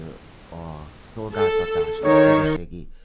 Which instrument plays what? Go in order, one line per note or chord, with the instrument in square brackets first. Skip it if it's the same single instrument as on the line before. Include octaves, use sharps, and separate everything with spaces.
[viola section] A4
[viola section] D#3 [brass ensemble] C#5